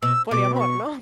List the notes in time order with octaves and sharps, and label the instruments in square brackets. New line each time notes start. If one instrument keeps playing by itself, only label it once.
[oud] B2 [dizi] E6
[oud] B2 [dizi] D6
[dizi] B5
C#6